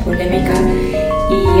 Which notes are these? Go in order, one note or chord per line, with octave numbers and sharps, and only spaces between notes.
A6
F#5
F#4
A#4
D#5
C#6
G4
A#5